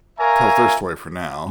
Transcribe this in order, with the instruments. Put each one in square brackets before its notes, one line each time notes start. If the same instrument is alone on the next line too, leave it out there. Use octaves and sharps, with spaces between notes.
[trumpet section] A#4 C#5 E5 F5 G#5 A#5